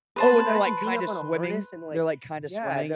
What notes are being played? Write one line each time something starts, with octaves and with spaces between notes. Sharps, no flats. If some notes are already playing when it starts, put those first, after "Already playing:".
B4 C5 A5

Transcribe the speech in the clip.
Oh, and they're like kind of swimming. and, they're like kind of yeah, swimming.